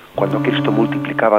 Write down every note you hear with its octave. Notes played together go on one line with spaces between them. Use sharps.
C#3 D4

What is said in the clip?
cuando Cristo multiplicaba